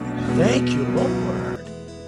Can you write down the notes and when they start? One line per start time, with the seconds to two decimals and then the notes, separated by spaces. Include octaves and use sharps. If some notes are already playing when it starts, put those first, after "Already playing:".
Already playing: B1 B2 F#3 A3 D4
0.28 B2 G#3 B3
0.87 C#2 B2 F#3